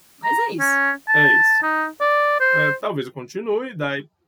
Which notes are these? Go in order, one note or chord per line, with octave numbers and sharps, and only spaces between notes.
A#5
C#4
A5
D#4
D5
C5